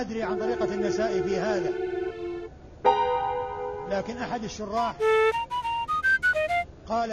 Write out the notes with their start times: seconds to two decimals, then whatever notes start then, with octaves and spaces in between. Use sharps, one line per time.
0.22 F4 F#4 A4
2.84 G#4 B4 G5 A#5
4.77 B5
4.99 A4
5.33 A#5
5.51 B5
5.63 A#5
5.88 D#6
6.03 G6
6.23 F#6
6.34 D#5
6.49 F5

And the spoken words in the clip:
أدري عن طريقة النساء في هذا لكن أحد الشراح قال